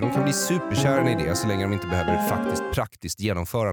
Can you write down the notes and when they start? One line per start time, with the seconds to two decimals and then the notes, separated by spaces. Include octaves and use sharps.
0.02 C4 C#4
0.15 G3
0.20 G4
0.40 C5
0.59 E4
0.77 C#3 C4
0.96 E3 C5
1.14 C4
1.33 F4
1.52 F4
1.71 F5
1.89 G#5
2.08 G#3 C5
2.27 A#3 C#4
2.46 G4 C5